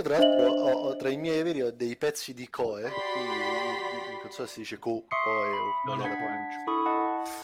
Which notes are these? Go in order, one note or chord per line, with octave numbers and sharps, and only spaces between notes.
D4 C5 D#5 E5 F#7
F#4 G4 D5 B5 C6 B6
E5 C6 C#6 D#6 C7 C#7
B5
D4 F#5 G#6 B6
E4 A4 B5 C#6 D#6
D#5 F#5 A5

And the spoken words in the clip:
tra l'altro ho, ho- tra i miei veri ho dei pezzi di Coe, quindi non so se si dice Co, Coe o No, no, la Coe, pronuncia. sì. Coe.